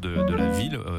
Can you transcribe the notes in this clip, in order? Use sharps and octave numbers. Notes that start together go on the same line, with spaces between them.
F#3 C#5
A4
A3 B4